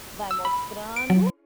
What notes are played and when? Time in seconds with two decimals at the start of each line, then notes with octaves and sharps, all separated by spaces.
0.31 E6
0.45 B5
0.96 D7
1.10 F#3